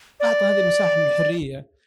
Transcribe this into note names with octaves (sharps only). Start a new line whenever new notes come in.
D5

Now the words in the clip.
أعطى هذه المساحة من الحرية